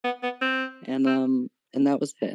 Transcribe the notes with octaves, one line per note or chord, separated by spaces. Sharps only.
B3
B3
C4
C4